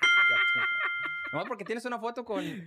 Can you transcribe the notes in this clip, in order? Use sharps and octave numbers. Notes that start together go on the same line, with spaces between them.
F6 C7 G7